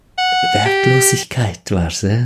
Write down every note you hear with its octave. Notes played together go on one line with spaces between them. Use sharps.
F#5
G4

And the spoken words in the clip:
Wertlosigkeit war's, äh?